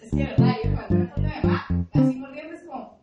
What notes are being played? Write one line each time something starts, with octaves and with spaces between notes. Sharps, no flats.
D2
C3 F3 A3
G1
G2 F3
G1
G2 F3
F2
D3 A3 C4